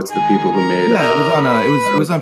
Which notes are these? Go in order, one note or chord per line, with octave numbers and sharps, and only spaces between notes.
D#3 G#3 D#4 G#4 G#5
A#4 A#5
A#4 A#5
B4 B5